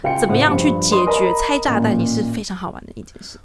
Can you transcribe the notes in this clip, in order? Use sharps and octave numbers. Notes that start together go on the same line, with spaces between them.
C#2 F4 F5 G5 G#5 C#7
A2 C#3 C5 F#5
G2 F3
B4 D#5 C6 D#6
A#4 D#5 A#5 B5
A1 A#2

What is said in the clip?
怎么样去解决拆炸弹也是非常好玩的一件事。